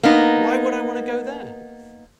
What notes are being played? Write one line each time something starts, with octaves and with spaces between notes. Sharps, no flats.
A#3 B3 D#4